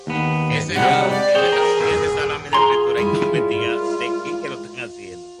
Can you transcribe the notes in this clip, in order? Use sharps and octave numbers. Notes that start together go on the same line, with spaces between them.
D#2 B3
C3 G3 G#3 F#5
D5
G#4 C5 C#5 G5
A#4
F4 G#4 G#5 A#5 C6
G3 G#3 E4